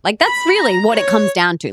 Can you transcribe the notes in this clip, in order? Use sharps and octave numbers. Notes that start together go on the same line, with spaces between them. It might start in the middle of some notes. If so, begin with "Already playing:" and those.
B5
A#5
C#5